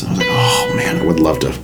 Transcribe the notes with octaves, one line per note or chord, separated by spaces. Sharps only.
B4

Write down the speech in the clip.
And I was like, oh man, I would love to.